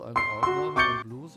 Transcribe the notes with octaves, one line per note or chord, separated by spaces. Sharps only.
C6 C7
F#4 C6
C#6 D6 G6 A6 C#7 G7